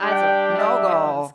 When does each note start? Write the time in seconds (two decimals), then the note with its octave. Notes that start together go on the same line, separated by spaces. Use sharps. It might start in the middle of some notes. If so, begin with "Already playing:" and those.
Already playing: G3 D4 G4
0.12 G5
0.58 E5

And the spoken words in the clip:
Also, no go.